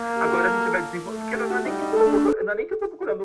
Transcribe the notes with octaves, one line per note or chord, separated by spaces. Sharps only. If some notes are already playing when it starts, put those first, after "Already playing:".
Already playing: A#3
G4
F#4
A4
A4
A3
A4
G4
F#4
G3 D#4
D#4
A3 A4
D4
D4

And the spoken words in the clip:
agora a gente vai desenvolver. Porque não é nem que você tá procurando, não é nem que eu tô procurando